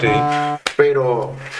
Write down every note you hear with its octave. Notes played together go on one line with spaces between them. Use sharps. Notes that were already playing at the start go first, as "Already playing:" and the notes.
D3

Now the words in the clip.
Sí. Pero